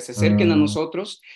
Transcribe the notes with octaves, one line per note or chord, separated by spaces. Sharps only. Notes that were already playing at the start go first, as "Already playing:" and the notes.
G#2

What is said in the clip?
se acerquen a nosotros.